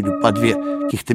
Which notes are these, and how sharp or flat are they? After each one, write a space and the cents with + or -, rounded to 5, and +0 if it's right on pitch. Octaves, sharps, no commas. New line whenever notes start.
D4 -40 D#5 +20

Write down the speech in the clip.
или по две каких-то